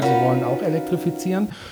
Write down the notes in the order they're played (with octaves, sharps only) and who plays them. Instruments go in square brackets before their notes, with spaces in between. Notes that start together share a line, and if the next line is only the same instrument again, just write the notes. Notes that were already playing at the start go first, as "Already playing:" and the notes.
[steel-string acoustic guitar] C#4 D#4 F4 F#4 A#4 B4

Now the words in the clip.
und sie wollen auch elektrifizieren.